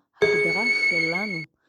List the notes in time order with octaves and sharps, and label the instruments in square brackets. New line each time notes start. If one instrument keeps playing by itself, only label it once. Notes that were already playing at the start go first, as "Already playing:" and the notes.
[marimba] G#4 [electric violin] C#7